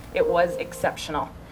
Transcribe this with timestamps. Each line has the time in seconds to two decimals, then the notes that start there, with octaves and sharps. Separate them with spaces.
0.20 A#4
0.29 C5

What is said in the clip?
It was exceptional,